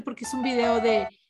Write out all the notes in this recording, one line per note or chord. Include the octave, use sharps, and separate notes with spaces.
A5
F#5
E5
F#5
E5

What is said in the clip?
porque es un video de